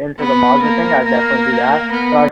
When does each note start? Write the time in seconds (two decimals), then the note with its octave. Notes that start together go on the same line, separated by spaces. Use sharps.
0.19 B3
0.62 A#3
1.05 A#3
1.91 B3